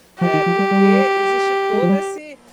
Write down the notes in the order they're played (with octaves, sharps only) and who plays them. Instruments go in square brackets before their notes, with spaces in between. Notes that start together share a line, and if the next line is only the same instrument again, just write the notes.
[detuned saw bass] F3 [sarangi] G4
[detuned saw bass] D#3
F3
G3
G3
G#3
F3
G3